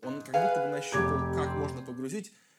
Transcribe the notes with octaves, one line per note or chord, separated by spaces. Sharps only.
G#2
G#4 B4 F5 F#5
F1 G4 D6 G#6
C4